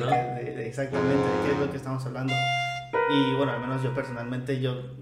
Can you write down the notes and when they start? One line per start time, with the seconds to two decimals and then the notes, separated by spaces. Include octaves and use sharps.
0.08 D#5 F#5
0.92 F2 G#2
2.28 F5
2.93 A#4 B4